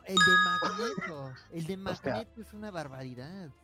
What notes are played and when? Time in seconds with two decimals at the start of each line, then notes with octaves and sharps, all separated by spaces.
0.17 D#6 G#6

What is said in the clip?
el de Magneto, el de Magneto es una barbaridad.